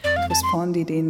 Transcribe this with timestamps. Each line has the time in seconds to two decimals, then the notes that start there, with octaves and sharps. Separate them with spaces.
0.04 F2 D5
0.16 F5
0.30 A5
0.43 C6